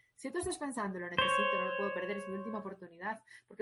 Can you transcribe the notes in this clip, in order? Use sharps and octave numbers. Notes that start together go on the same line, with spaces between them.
C5 C#5